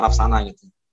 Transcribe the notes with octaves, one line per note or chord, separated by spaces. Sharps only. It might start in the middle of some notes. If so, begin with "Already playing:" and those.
A#1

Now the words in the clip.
Arab sana gitu.